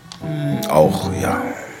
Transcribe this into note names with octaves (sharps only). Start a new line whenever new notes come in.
C3 E4
G#3 A#3 E4
G2 B2 D3 D#3 F3 G3
F#2 A2 C3 D#3
B3 C#4 D4 F4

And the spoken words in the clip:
Auch, ja.